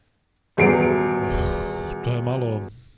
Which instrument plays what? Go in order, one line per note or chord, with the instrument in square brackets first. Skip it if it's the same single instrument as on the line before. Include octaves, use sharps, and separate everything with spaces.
[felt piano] D#1 E2 F#3 C7 D7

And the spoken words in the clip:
Uf, to je malo